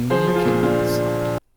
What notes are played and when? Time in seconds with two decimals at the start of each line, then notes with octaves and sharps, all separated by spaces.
0.10 F3 G#4 C5
0.27 F3
0.36 F4 G#4
0.45 A#2
0.63 A#2 D4 F4